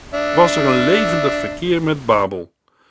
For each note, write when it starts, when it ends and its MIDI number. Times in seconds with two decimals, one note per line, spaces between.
0.14 1.61 62
0.14 1.61 76